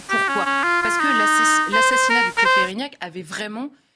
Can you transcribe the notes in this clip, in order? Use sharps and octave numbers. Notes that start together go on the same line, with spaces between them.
G4
C#4
C#4
F4
F4
D#4
C5
C5
A#4
A#4
C5